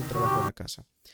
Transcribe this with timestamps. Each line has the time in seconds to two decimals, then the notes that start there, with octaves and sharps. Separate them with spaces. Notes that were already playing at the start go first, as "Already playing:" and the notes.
Already playing: E2 C3 D#3
0.14 F#4
0.25 G4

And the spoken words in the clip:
el trabajo a la casa.